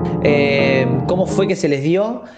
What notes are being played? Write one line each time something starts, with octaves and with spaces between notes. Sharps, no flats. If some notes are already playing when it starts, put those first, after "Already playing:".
Already playing: E1 D#2 D3 F3
A#2 G3 A#3 C#4 F#4
G#2 F3 A#3 D#4
E1 D#2 D3
D#3 G#3